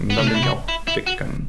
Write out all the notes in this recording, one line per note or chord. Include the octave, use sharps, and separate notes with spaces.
B3
C#4
D4
E4
F#4
E4
E4
F#4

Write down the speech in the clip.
Und dann mhm. bin ich auch weggegangen.